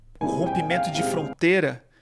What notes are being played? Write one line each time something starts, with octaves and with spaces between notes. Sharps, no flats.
C2 A#2 G#3 C4 E4 G#5
G5
F5
C2 A#2 G#3 C4 E4 F5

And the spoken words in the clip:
o rompimento de fronteira,